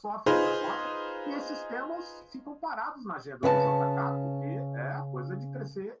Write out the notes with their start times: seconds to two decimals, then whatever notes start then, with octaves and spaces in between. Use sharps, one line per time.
0.26 D#4 F4 G#4 B4 C5
3.43 C#3 B4 E5 A5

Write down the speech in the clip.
sofre a derrota e esses temas ficam parados na agenda do JK, porque é a coisa de crescer